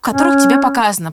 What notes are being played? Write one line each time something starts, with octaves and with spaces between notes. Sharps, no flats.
C#4